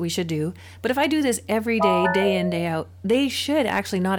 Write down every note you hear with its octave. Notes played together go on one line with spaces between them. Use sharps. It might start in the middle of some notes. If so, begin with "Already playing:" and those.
E5 F5 G#5 B5 D#6
C#5 A5 A#5 F#6 A6
C5 D#5 F5